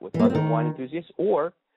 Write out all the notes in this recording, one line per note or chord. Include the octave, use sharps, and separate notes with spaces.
E3
A#3
B3
C4
D#3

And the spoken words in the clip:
with other wine enthusiasts or